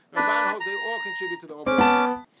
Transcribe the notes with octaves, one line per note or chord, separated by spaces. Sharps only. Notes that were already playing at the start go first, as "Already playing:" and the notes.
D4 B4 D5
A#5
C4 C#4 D6
B3 A5